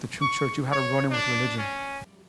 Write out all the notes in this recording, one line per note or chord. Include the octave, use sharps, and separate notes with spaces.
C#6
C#5
D4
C#4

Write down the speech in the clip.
the true church, you had a run in with religion.